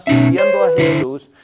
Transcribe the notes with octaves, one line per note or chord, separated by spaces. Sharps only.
B2 C#4 D#4 E5
C5 C#5
B4
D3 E4 C5